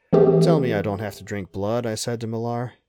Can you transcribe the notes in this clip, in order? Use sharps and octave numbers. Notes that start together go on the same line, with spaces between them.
E3 A3 C4 G4 G#4